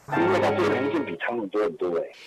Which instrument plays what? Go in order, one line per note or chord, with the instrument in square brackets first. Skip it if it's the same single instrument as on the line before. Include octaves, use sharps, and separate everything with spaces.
[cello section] G#2 A#4 C#5 [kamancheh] C#4 E4 [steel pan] F5 G5 A5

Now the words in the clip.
因为它这个航线比他们多很多哎。